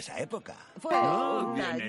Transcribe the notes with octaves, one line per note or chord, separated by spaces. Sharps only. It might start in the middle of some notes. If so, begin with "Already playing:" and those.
F4 F5 G5 C6 D6